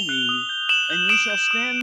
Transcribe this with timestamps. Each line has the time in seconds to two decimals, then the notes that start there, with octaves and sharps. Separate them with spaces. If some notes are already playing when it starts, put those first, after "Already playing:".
Already playing: F7 G7
0.09 F#6
0.29 D#6
0.49 G6
0.69 D#6 E7 F#7
0.90 G6
1.09 D#6 D7 E7
1.30 G6
1.51 D#6